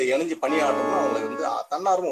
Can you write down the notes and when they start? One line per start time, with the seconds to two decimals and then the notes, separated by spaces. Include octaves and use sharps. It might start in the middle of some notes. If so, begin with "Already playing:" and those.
0.49 A2 G#3 C#4 D4 G#4 C#5 C#6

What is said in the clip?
இணைஞ்சு பணியாற்றணும்னு அவங்களை வந்து தன்னார்வம்